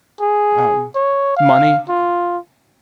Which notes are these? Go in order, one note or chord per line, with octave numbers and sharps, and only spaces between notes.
G#4
C#5
F5
F4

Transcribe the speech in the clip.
um, money.